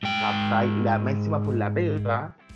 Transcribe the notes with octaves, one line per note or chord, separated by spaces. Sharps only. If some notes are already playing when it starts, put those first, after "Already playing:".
G#2 G5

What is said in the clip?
¿Captai? La, más encima por la pega,